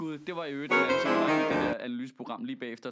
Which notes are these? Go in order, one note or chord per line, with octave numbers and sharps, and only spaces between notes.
F#3 B3 G#4 A#4 C#5
F#2 C#4 E4 C5
F3 G#3 C4 D4 E4
D#3
D2 G2 F3 A#3 D4 C5